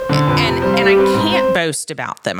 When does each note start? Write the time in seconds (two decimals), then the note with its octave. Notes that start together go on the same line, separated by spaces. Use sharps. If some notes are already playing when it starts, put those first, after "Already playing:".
Already playing: C5
0.09 D3
0.27 F2 B4
0.45 C3
0.62 G3 C5
0.74 F5
0.79 G3
0.86 G4
0.97 C4 B4
1.14 G#2
1.31 C4 C5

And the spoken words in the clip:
And and I can't boast about them.